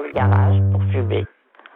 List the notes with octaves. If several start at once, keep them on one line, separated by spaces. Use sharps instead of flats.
G2